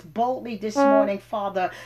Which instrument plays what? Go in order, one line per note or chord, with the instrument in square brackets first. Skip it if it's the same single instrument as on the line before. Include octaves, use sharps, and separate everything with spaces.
[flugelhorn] C#4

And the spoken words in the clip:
boldly this morning, Father,